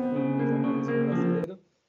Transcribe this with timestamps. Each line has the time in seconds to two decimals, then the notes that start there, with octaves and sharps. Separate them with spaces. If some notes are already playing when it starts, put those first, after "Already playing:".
Already playing: B3 C4
0.16 C#3
0.39 A#3
0.64 C#3
0.88 A#3
1.12 F3